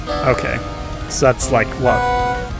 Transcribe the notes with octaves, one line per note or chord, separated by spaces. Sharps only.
B3 D4 E4
C3
B4 F#5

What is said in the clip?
Okay. So that's like what?